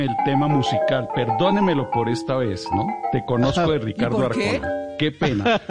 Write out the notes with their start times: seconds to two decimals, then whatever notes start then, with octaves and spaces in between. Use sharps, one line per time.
0.08 G5
0.19 C#4 F#5 G#5
0.34 G5 A5
0.50 F#4 A4 C#5 F#5 G#5
0.66 F5 G5
0.74 D#5
0.81 F#4 D5
1.10 A5
1.13 A4 C5 F#5 G#5
1.29 G5 A5
1.45 D#4 G#5 A#5
1.57 A#5
1.62 A5 B5
1.78 G4 C5
1.92 G#5 A#5
2.09 E4
2.41 A4 C5
2.66 A#5
2.72 F4 G5 A5
2.88 F#5 G#5
3.03 A#4 C#5 F5 G5
3.36 F4 D5
3.68 A4 C5
3.99 C#4
4.30 F#4 A4 C#5
4.63 C#4 D5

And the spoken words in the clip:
el tema musical, perdónemelo por esta vez, ¿no? Te conozco de Ricardo por qué? Arjona. Qué pena.